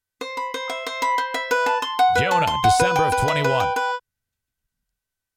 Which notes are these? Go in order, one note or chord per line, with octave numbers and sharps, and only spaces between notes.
C5
B5
C5
E5
C5
B5
C5
E5
B4
A5
C6
F#5
B4
A5
C6
F#5
B4
G5
B4
E5
B4
G5
B4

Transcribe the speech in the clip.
Jonah, December of 21.